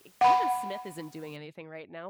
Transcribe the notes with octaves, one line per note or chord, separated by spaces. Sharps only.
F#5 B5